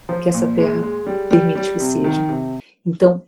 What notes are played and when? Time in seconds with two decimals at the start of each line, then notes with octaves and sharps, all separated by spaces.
0.09 F3
0.34 A#2
0.58 G#3
0.82 G#3
1.07 G3
1.31 G3
1.55 G3
1.80 C3
2.04 D#3
2.29 C3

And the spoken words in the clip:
que essa terra permite que sejam. Então,